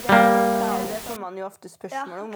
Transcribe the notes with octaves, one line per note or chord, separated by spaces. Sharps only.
G3 A#3